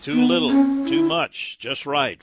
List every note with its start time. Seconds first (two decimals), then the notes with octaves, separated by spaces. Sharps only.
0.13 B3
0.49 C#4
0.85 E4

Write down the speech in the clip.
Too little, too much, just right.